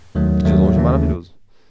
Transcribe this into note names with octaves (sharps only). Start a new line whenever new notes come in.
D#2 D#3 F#3 A3
D#2 D#3 F#3 A3
D#2 C#3 E3 A3 C#4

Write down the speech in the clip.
De longe é maravilhoso.